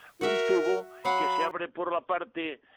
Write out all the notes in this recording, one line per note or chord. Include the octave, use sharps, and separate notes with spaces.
F#4 A#4 E5
F#3 F5 F#5 B5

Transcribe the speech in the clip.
un tubo que se abre por la parte